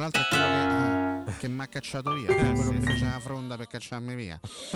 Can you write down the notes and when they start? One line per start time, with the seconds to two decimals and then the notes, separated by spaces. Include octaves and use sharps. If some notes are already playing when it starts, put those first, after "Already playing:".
0.14 E5 F#5 G#5
0.31 F#2 C#4 F4 E5 F#5
2.07 D6 G7
2.29 G4 C7
2.42 C#2 A2 B3
2.87 A#6 G7